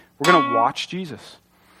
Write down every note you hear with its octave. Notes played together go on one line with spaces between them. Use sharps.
C#4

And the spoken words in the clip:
we're going to watch Jesus.